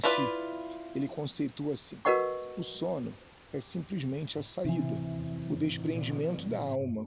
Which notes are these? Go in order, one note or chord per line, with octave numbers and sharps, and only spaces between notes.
E4 F4 B4 D5
F#4 A#4 B4 D#5 F#5 C#6
C3 E3